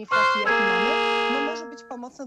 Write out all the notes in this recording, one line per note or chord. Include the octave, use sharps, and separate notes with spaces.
C5 C6 C#6 F6 F#6
A#3 G#4 E6 G#6